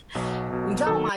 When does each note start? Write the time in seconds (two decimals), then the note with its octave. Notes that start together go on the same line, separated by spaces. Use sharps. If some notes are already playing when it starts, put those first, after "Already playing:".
0.15 B1 B2 F#3
0.50 B1 B2 F#3
0.87 D#3 F#3 A4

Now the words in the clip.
你知道吗？